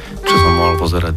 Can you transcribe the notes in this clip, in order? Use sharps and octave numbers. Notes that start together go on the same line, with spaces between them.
G4 C#6